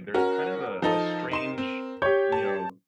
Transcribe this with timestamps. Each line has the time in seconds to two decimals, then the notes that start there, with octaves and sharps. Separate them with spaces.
0.14 C#4 F#4 A#4
0.82 F3 D#4 A4
1.31 D#4 C6 E7
1.58 C4
2.02 G4 C#5 G6
2.32 A5